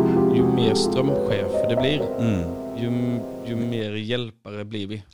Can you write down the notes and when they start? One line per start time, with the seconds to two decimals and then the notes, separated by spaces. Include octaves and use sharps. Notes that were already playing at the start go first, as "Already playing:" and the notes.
Already playing: C3 F3 G#3 E4 F#4
0.16 F4 G4
0.39 F#4 G#4
0.62 G4 A4
0.85 F4 G4
1.08 B4 C#5
1.30 C5 D5
1.54 C#5 D#5
1.77 D5 E5
2.00 A#4 C5